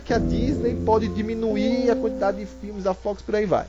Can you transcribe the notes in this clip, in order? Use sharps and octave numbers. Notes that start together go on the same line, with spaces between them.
G1 E2
F2
C4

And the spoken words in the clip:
que a Disney pode diminuir a quantidade de filmes da Fox por aí vai.